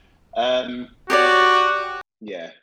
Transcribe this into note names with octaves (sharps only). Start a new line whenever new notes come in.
F#4 G4 C#5 D5